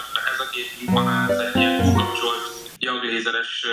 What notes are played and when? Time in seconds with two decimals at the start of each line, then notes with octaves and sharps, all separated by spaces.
0.88 B2 F#3
1.29 D5
1.55 C4 F4
1.79 F#2 A#2
1.95 F4 F#4 A#4